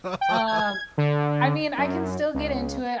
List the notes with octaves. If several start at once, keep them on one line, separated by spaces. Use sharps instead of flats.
G5
G#6
D3
F#2
C#2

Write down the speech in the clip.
um, I mean, I can still get into it.